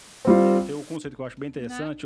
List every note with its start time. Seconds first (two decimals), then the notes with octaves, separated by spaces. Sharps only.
0.25 C4
0.27 G3
0.30 F4